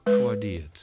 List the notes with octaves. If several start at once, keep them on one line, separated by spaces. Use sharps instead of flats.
G#3 B4